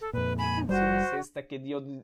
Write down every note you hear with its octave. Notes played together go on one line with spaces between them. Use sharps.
A4
F2 A#2 B4
G#5 B5
F#1 G3 F#4 C5